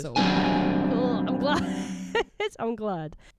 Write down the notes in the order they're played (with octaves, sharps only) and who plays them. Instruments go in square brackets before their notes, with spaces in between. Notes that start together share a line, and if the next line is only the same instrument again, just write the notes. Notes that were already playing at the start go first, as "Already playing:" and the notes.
[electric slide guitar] F#3 G3 C4 D4 G#5